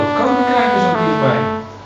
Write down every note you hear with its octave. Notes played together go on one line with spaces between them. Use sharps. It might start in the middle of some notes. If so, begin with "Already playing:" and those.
Already playing: D4
B3
A3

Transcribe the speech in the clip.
het koninkrijk is ook hierbij.